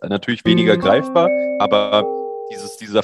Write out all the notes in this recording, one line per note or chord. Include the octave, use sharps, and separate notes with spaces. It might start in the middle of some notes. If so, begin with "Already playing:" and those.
F3 E4 F#4 C#7
C4 C#6
D5 C#7
G#4 A#4 G5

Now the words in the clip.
Natürlich weniger greifbar, aber dieses, dieser